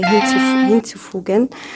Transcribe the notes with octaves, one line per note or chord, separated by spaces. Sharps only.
F5 A5
C4